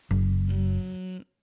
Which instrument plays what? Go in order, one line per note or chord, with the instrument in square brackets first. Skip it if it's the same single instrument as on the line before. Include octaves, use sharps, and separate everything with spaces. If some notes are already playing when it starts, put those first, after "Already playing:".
[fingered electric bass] F#1